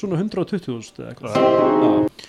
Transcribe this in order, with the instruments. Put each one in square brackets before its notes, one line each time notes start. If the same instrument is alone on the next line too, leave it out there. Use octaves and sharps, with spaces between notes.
[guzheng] C4 [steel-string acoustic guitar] E4 G4 D#5
[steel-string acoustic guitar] D#4 F#4 G#4